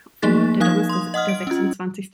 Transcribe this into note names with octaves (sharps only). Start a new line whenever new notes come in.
F3 A3 A#3 D#4 G#4 A6
F3 D#4 F5 D#6 G#6
C6 D#6
D#5 F#5 D#6 F6
D7
C#4 F4